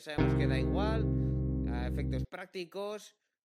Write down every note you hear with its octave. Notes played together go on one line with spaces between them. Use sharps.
C2 C3 D#3